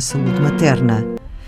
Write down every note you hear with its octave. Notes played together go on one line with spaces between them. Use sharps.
B3
F#3
F4
B3
A#3